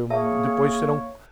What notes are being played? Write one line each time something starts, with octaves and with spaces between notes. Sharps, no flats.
A#3 G#4 C#5 E5 A5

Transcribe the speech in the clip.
depois serão